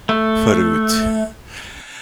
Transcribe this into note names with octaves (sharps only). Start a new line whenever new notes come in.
A3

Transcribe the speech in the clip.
förut?